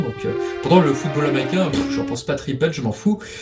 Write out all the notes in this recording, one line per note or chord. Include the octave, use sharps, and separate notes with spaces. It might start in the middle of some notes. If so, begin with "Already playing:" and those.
Already playing: G4
F4
D#4
D4
C#4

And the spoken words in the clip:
Donc, euh, pendant le football américain, j'en pense pas triple, je m'en fous.